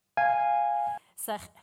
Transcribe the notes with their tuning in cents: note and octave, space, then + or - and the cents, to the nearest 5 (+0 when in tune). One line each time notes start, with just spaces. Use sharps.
F5 +0 G#5 -10